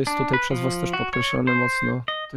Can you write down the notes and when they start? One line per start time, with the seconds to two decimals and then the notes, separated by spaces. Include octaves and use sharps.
0.07 D4
0.34 B4
0.51 F3
0.93 F#4
1.13 C#5
1.47 C5
2.08 D#5